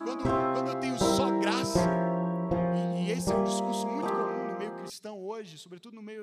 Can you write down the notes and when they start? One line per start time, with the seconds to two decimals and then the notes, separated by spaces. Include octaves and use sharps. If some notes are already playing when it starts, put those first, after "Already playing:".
Already playing: G#3 C#4 E4
0.25 C3 C4 F4 C5 E5
1.00 G3 C4 E4 A#4
1.75 F3 C#4 G4 C#5 E5
2.51 F3 C4 F4 G#4
3.27 G3 A#3 F4 G#4 E5
4.02 F3 G#3 C4 G4